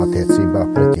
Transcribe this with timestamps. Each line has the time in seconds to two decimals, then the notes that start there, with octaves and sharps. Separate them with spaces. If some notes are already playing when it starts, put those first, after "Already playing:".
Already playing: F3 D#4
0.29 D#4
0.76 C#3